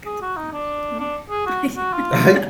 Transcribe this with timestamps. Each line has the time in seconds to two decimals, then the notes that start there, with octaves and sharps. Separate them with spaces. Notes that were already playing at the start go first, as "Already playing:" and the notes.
0.05 G#4
0.22 F#4
0.37 D#4
0.52 D4
0.99 D4
1.30 G#4
1.46 F#4
1.76 F#4
1.93 F4